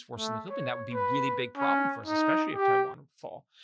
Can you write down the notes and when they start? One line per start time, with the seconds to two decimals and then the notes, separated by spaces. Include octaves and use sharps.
0.16 A3
0.50 C#5
0.94 B4
1.57 C#4
2.06 D#4
2.54 G4